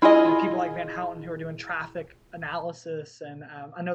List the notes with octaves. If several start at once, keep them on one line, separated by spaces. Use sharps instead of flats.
E4 F4 G#4 D#5